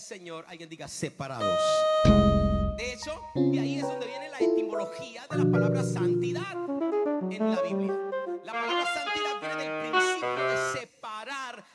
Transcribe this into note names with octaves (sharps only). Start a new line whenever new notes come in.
D#5
F1 C2 G#3
A#5
C#3 C4 C#4 F4
B4 C#5 G5 A#5
E4 F4 A4
B4 E5
B2 D3 D#3 F3 D4 F#4
G4 A#4 B4 D5 F6
F4
F4
C#4
E4
G#4
D4
F#3
A3
C#5
G3
G4
C5
F4
A#3
F4
F5
G#4
D#3
F#4
B2
C3